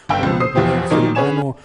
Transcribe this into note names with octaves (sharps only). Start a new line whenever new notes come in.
G1 F5 G5 E6
C#2 F3
C5 D#6 C7
E2 E3 F3 F4 G4 C5
A#2 D#3 F3 F#3 A#3 D#4
C#4 G#4 B4 C#5 G#5 E7